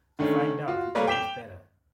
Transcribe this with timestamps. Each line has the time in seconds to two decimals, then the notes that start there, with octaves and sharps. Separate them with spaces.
0.19 D3 D#3 A3 C#4 D4
0.68 F4 F#4
0.95 G3 A3 A#3 B4 C#5 D5
1.07 G5 D6 B6 E7 F7 G7